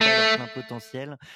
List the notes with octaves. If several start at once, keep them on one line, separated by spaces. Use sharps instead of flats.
A3